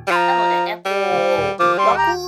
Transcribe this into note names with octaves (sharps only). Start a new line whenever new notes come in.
G3
F3 C6
A#5
G3
F3 D6
G3 C6
G4 A#5